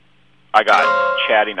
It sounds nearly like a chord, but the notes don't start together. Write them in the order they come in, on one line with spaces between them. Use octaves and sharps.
F5 D#5 C#5 C5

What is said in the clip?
I got chatting.